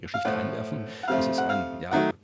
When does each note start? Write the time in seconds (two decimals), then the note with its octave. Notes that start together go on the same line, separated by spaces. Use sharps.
0.14 F5
0.25 A2 F3 A3 F#5
1.03 F#5
1.08 F2 C3 F3 A3 F5
1.38 F#5
1.49 F5
1.91 D#3 F#3 A3 F#5